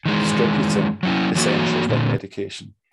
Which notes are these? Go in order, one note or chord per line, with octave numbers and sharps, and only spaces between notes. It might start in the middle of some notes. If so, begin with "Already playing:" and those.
D#3 E3 G#3
F#3 C#4 E4
E3 F#3 A3 A#3 F#4
A#2 D3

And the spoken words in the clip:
distributing essentials like medication?